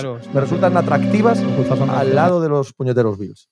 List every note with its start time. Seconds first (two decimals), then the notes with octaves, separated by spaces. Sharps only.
0.12 A#2 G3 C4 C#5
0.58 D5
1.91 D5